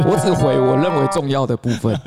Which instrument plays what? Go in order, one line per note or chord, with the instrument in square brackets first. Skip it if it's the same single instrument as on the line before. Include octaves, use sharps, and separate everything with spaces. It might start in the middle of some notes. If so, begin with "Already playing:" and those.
Already playing: [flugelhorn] F#3
[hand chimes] D#5 G5
[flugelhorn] G3 [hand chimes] D#5 G5
[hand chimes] A#5 D6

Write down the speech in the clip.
我只回我认为重要的部分。